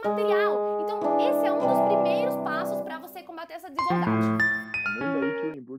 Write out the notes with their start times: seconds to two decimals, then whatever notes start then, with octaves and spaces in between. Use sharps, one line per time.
0.04 G#3
1.01 E3 D4
1.60 C3 E3 G3 D4
3.79 C6
3.90 F3
4.07 A2
4.40 A6
4.74 D#7
4.86 F6
5.01 C#4
5.22 A#4